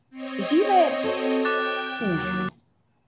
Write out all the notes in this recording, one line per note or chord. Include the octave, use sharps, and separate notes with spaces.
C4 C#5 D#5
F#4 A4
G5 D6 F#6 A6
D#2 F3 F#3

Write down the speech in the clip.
Žive tužno.